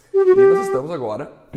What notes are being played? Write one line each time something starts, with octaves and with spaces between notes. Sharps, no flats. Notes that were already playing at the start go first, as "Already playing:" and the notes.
G4
F#4
G4